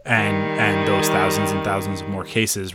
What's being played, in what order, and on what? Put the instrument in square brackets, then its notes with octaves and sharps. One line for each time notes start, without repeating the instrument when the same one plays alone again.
[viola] D#3 G3